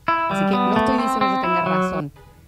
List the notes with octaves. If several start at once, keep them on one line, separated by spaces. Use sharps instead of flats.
E4
G3
B3
A3
C4
C4
E4
F#3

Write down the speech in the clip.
Así que no estoy diciendo yo tenga razón.